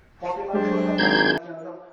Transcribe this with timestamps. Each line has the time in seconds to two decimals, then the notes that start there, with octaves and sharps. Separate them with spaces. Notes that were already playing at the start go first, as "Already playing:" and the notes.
0.53 F#3 G#3 D4 G4 C5
0.98 G#1 A#5 G6 G#6 C7